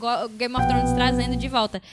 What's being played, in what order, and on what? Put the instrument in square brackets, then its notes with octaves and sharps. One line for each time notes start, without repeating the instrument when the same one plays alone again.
[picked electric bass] A#1 B2 [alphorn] B3 [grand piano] F#5 G5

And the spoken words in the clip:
Game of Thrones trazendo de volta.